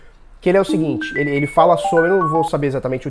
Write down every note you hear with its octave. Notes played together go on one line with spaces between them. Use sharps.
D#4
G6
B6
C#7
D5
G5
F#6
C#6
G#5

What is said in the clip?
que ele é o seguinte, ele, ele fala sobre, eu não vou saber exatamente o